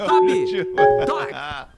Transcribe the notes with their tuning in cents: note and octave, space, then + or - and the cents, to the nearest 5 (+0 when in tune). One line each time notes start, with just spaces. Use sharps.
F#4 +0 A5 +5
G#4 +0 C#5 +0 G5 +40